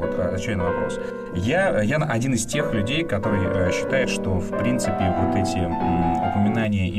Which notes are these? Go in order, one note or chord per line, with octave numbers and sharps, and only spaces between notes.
B2 G3 A#3 D#4 B4 C#5
B4
B2 G3 A#3 D#4 A#4 C5
C3 F3 A#3 D4
C3 F3 A#3 D4
D5
D3 F3 A3 C#4 B4 C#5
D3 F3 A3 C#4 A#4 C5
C5 D5
B4 C#5
A#2 G3 A#3 D#4
A#2 G3 A#3 D#4 C5 D5
E5 F#5
F5 G5
B2 F#3 B3 E4 F#5 G#5
A5
B2 F#3 B3 E4 F#5 G#5
F#5 G#5
F5 G5
D3 F#3 A3 C#4